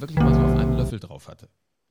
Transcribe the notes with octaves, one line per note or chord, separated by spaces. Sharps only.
B1 C3 D#3 A#3